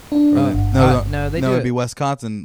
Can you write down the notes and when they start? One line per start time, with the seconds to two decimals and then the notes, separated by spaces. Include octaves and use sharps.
0.12 D4
0.54 G1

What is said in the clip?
Or Uh, no, uh, no, no, they no, do it'd it- be Wisconsin.